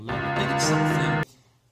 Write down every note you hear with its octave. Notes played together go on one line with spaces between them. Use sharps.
C#2
C#2
D#3
C#2